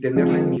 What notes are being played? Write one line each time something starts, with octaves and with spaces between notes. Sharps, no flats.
C#3 F3 G#3 C4